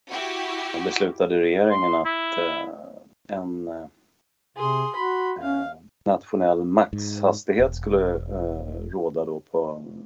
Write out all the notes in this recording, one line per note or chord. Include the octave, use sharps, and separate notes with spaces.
E4 F#4 G4
C6
E4
C3 G#4 C6
F#4 B5 C6
C#4 F5
G#2
E1